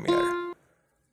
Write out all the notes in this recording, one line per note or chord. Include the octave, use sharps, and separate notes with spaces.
F4